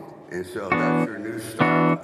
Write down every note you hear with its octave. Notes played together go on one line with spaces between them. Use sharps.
E3 B3 D4 F#4
E3 B3 D4 F#4